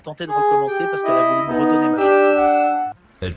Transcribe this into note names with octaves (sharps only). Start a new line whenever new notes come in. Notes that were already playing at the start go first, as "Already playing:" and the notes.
G#4
G4 G5
E4 D#5
B3 D#4
D4 G4 E6
F#5